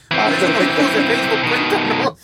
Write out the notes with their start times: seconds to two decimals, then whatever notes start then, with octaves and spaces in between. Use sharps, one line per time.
0.11 E3 C4
1.43 B2 D#3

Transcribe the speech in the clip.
Ah, Por eso perfecto. nos de Facebook, cuéntanos.